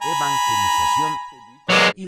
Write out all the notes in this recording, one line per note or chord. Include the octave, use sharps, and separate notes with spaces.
G#5 A#5 B5
F#3 G#3 A#3 B3 D5